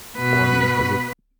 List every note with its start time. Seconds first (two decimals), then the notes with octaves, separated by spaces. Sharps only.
0.17 B2 B4